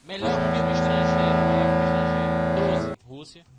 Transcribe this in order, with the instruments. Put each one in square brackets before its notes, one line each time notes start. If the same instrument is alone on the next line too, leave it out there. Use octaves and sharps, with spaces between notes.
[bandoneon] E2 A2